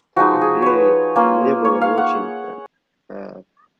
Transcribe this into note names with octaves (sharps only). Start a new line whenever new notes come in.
F3 G#3 D#4 F#4
G#4
B4 C#5
A#3 C#4 F4
C#5
F5
F#5